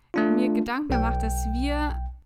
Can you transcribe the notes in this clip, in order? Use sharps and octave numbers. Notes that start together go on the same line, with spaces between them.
A3 D4 F4
B1 G5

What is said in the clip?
mir Gedanken gemacht, dass wir